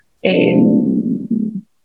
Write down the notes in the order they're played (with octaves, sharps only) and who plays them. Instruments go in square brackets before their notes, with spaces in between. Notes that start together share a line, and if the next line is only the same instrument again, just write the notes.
[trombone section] C3 F3 D4 F4